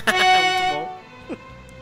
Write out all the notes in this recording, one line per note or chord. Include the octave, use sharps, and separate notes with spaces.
F#4 F#5